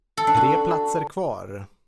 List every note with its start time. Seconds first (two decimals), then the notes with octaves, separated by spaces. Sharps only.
0.17 A4
0.27 D4
0.37 F#4